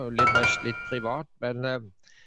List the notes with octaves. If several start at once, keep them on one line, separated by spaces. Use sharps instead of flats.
E6
C#7
F6
D7